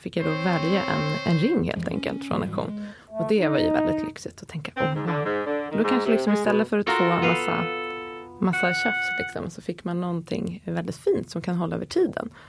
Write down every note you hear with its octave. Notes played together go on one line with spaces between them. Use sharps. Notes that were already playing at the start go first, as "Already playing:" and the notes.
C4 C5 C#5
F2 E3 F3 G#3
C#4
G#2 E3 F#3 G3
G#3
A3
D#4
C4
G#2
D3
G#2
D3
D#3
G#2
C3
G#3
B2
F4 F#4 A4 A#4
B3 B4 F5
F#5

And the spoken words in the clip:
Fick jag då välja en, en ring helt enkelt från auktion. Och det var ju väldigt lyxigt att tänka, oh wow. Och då kanske liksom istället för att få massa, massa tjafs liksom, så fick man någonting väldigt fint som kan hålla över tiden.